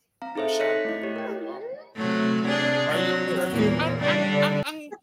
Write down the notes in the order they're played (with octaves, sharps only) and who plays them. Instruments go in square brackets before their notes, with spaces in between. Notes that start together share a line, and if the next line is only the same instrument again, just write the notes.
[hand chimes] C4 F5 A#5
D#4 G#4 A4 C5 E5
C#5 D#5 F#6 A#6 B6 C#7
A3 E4 D#5
G4 C#5
A#4 G5
[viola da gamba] C3 F#3 A3
C3 D4 G#4
F#3 C4
E2 A#2 A#3
C#3 G3 D4
D3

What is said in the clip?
or siya, pagluluto ako. Or yung, parang ang, ang, ang,